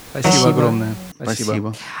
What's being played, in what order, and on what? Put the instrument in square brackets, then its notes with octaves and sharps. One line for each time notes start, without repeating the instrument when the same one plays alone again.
[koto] F#3